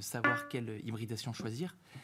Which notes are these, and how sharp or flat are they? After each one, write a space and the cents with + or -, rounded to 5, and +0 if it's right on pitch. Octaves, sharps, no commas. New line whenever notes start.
D4 -30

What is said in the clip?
savoir quelle hybridation choisir.